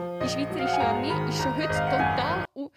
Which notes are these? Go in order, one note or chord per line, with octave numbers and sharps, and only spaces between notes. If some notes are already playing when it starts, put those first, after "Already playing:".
Already playing: F3
A#1 D#5
F#3
F5
F#5
G#5
G#2 A#5
D#3 B5
G#1 A#5
D#5
G#1
F5
F#5
F#2 G#5
F3